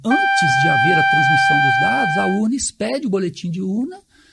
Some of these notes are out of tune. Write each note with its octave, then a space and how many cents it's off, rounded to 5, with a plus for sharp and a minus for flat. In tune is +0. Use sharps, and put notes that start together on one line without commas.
G5 +5